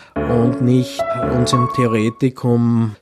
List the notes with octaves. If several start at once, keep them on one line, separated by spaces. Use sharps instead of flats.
D2
C#4
E5
D2
C#6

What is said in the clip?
und nicht uns im Theoretikum